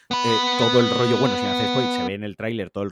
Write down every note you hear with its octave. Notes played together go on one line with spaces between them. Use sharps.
B3 B5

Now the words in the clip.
eh, todo el rollo, bueno, sin hacer spoilers, se ve en el tráiler todo el